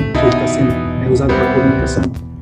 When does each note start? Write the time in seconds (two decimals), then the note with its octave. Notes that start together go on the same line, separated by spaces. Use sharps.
0.14 B2 D#4 E4
1.29 G3 B3 C4 E4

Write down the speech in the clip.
que está sendo é, usado para comunicação.